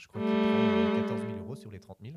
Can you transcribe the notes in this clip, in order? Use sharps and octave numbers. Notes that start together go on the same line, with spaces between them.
G3 A3